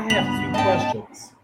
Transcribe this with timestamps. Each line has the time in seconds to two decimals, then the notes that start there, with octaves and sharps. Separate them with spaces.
0.10 C#2 G2 B2 B3 B6 F7 F#7
0.54 G#2 C#4 D#5 G5 A5